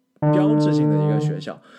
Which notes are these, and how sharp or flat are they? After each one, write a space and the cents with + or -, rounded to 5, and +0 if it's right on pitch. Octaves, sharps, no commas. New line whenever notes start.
D3 +40